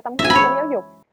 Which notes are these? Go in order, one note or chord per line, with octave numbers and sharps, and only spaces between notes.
E5
G#5
B5
C#5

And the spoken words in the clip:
tâm huyết trong giáo dục